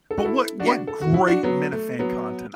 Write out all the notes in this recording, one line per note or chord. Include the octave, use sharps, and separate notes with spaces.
A4
F#4
E4 A4
D4 F#4
A4
F#4
E4
D4 F#4
F#3 B3
A3
F#3 B3